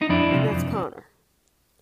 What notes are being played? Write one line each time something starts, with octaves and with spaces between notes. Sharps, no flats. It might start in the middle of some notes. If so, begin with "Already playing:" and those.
D#4
F2 D4 E4
C3 F3
F2